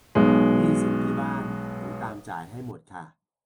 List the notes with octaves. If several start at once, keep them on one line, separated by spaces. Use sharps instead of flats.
B1 B2 G#3